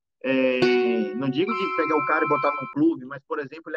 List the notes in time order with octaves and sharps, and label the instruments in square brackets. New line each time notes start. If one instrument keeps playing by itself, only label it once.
[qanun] F#4
[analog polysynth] C6 E6 D7